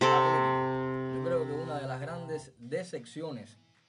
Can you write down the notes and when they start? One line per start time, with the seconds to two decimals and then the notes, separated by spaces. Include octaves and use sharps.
0.01 C3 C4 A4